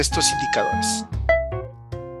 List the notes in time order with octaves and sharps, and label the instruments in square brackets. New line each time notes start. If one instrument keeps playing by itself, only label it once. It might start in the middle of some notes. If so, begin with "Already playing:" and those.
[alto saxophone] G#5
[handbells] E5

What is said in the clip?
estos indicadores.